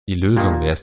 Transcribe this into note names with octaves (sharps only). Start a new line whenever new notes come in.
G2 A#2 D#3 A#3